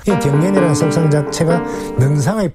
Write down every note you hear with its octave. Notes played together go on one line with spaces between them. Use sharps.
G3 A#3
D3
D3
G3
G3
D3
D3 A#3
G3
G3